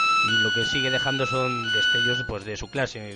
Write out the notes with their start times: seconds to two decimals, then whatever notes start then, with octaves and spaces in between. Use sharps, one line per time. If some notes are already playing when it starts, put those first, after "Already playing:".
Already playing: E6
0.31 F#6
1.21 E6
1.66 F#6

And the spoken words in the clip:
y lo que sigue dejando son destellos pues, de su clase.